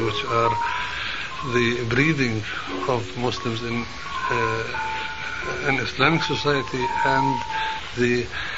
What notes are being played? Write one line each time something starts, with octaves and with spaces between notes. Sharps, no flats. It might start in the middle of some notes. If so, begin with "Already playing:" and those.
Already playing: D#4 G#4 C5
C#6
C6
A#5
B5
C6
C#6
C6
C#6
C#4 F#4 B4
C#6
C#6
C#6
C6
B5
C6
A5
F#4 B4
G#5
A5
C6
A#5
A5
A#5
A5
A#5
A5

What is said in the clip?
which are the breeding of Muslims in uh, an Islamic society and the